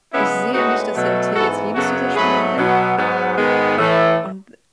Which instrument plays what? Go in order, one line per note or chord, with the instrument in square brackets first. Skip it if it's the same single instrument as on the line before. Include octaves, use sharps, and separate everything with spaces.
[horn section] C#3 G#3 B3 C#4 E4
A2 G#3 B3 D#4 F#4
B2 F#3 A3
G#2 E3 B3 F#4 A4
F#2 C#3 F#3 B3 F#4 A4
G#2 F#3 A3 G#4 B4
B2 F#3 B3
G#2 F#3 B3
G#2 D#3 G#3 B3
A2 E3 A3